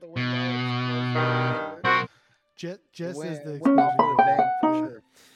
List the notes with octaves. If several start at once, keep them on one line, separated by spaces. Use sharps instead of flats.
B2
G2 D#3
B1 C4 F#4 A#4
C#4
F#5
B5
G5
F#5
D#4